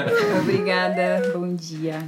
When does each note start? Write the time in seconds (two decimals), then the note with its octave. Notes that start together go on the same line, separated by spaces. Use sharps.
0.09 A#4
0.20 G#4
0.33 D#4
0.45 F4
0.57 G#4
0.70 B4
0.81 D#5
0.94 F5
1.07 D#5
1.18 B4